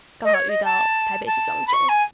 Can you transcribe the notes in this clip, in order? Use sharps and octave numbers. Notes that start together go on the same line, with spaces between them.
D#5
C#5
D#5
A5
A5
B5
C#6
G#5